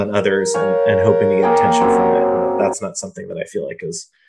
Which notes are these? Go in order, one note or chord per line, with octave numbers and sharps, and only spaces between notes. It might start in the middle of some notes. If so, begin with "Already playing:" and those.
A#4
C#5 F5 G#5
A#3 G#4 G5
F#2 C3 F#4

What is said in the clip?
on others and, and hoping to get attention from it. And that, that's not something that I feel like is